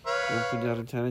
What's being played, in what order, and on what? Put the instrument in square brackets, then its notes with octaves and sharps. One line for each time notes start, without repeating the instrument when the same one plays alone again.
[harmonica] B4 C#5 F5